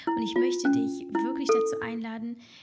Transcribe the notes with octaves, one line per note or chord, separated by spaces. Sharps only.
E4
F4
C#4
E4
A4